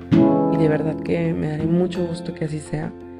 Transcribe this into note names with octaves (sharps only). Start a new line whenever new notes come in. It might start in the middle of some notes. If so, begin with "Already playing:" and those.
E3 G#3 C#4 E4
F3 G#3 E4